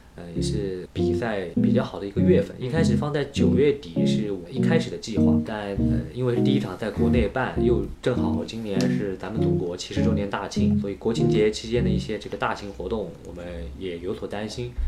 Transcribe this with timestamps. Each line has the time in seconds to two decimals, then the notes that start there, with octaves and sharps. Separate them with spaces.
0.36 C#2 C#3 F3
0.96 F#2 F3 B3 F4
1.56 A#2 F3 G#3 B3
2.17 F#2 D#3 F#3 C#4
2.76 F2 C#3 G#3 B3
3.36 F#2 D#3 F#3 B3
3.96 C#3 F3 G#3 C#4
4.57 B2 F#3 A#3
5.17 F#2 D#3 A#3 D#4
5.77 C#2 B2 A#3 D#4
6.36 B2 G#3 D#4 F#4
6.97 F2 D#3 A#3 F4
7.56 C#2 C#3 F3 A#3 F4
8.16 F#2 F3 A#3 D#4
8.76 C#3 F#3 B3 F#4
9.36 F#2 D#3 F#3 C#4 F4
9.96 F2 D#3 G#3 C#4
10.56 F#2 C#3 G#3
11.16 D#3 A#3 F4
11.77 C#2 C#3 F#3